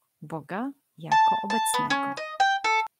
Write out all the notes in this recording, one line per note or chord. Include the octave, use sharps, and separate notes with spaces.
A5
A5
B3
C#4
D#5
G5
A4